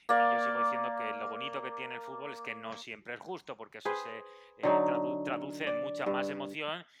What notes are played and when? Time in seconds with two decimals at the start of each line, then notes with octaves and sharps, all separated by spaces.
0.09 A#3 D5
3.85 G#4 B4 C5
4.63 D3 F#3 D#4
5.67 D5
6.06 G2